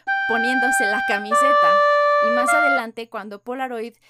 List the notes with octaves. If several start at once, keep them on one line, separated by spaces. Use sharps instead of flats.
G5
D5
F5